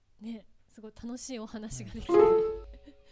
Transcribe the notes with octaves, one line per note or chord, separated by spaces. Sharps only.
F4
G#4
A4